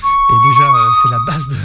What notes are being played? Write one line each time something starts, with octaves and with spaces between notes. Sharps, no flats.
C#6
D#6